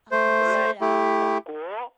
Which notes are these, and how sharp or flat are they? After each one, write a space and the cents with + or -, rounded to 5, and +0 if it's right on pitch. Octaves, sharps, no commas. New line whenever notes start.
A3 +0 C5 +0
A3 +0 E4 +0 G4 +15